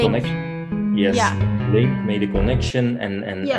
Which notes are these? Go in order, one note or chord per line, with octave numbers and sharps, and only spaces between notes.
C#3
E3
G#3
G2
G#2
B2
G3
D#1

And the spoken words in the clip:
the connection yes yeah. link made the connection and and yeah.